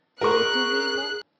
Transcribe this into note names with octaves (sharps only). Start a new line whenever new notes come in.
G#4 A#4 C#6 F#6